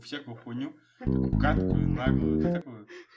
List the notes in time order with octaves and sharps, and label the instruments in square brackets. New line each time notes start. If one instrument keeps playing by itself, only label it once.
[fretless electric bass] C2
G#1
F#2
F1
C2
D#2
F3